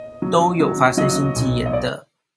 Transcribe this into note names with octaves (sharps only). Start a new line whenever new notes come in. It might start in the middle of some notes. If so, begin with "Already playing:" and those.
Already playing: D#5
F#3
F#3
F#3 D#5
B1
D#5
D5